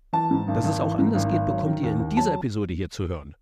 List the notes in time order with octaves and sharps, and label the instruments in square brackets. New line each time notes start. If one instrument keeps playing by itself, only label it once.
[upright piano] E3 A5
G#2
G#1
G#1
E3
G#2
G#1
G#1
F#3
D#3
D#2
D#2
F#3 A5